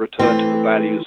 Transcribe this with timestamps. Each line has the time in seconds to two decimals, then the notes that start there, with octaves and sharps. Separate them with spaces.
0.19 E3 A3 C4